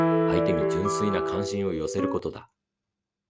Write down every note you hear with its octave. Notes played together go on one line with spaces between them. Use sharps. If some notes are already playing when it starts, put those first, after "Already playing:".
Already playing: E3 E4 A4
A4
D5
G4
D6
G4
B4
B4
B4
C#4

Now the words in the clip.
相手に純粋な関心を寄せることだ。